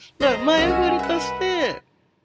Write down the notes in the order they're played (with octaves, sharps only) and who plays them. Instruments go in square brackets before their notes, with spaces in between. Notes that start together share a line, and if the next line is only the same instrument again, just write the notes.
[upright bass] F#3 [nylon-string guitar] C4 C5 [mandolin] G#4 D#5 A#5
[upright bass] C2 [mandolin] C#4 E5 G#5 [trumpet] F#4 [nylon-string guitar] G4 A#4 D#5
[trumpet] B4 [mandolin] E5 F#5